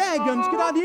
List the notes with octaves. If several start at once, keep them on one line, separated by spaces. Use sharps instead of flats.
D4
F#4
A4
B4